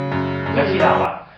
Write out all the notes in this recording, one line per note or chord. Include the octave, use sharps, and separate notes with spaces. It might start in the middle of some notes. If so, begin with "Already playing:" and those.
Already playing: C#3 F#3
F#2
F#2
F#3 D#5